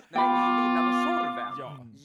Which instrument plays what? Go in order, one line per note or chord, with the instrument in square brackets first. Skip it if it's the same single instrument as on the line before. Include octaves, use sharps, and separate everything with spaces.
[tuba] B3 [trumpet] F4 [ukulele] G5 B5 [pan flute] D6